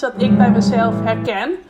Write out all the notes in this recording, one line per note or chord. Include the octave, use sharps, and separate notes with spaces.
B1 F#2 F3 G3 G#3
A2 E3